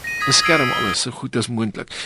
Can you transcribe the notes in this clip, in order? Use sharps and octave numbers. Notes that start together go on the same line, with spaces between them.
A#6 D#7
D#6 G#6 B6
D#6 E6 G#6 C7 D7
G#6 G7